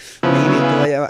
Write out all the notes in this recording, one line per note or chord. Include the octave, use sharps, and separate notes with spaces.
C#3 F3 B3 E4
D3 F#3 C#4
B4 F5 G#5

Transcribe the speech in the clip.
maybe esto vaya...